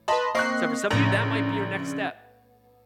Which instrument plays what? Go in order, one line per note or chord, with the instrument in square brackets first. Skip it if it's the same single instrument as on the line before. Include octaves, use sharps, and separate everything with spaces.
[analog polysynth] B4 B5 [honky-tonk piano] D#5 A5 C6
[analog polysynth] A#3 C4 C7 [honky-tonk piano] D#5 C#6 F#6
[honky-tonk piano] A#1 C#3 [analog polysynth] A2 A#5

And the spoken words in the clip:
So for some of you, that might be your next step